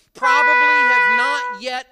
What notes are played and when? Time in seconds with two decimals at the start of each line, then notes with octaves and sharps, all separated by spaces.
0.25 B4